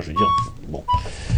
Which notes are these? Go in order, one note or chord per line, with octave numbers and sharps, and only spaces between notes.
C#6
B5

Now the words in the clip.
Je veux dire, bon.